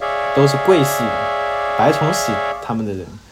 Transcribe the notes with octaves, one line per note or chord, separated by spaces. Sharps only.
G#4 C#5 D5 E5 F5